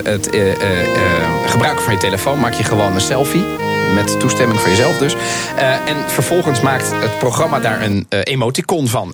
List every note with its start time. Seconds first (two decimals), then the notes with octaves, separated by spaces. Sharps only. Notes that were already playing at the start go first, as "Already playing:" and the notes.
Already playing: D#2 D#3
0.25 A#4
0.72 C2 A#2 F3 C5
1.20 A#4
1.68 F2 D#3 A#4
2.15 F4
2.63 D#2 D#3 F4
3.11 G#4
3.58 G#2 D#3 A#4
4.05 C5
4.53 C2 A#2 F3 A#4
5.01 F4
5.48 C2 C3 F3 D#4
6.43 G#2 D#3 F4
6.91 D#4
7.38 C2 A#2 F3 A#3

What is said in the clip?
het eh, eh, gebruiken van je telefoon maak je gewoon een selfie. Met toestemming van jezelf dus. Eh, en vervolgens maakt het programma daar een eh, emoticon van.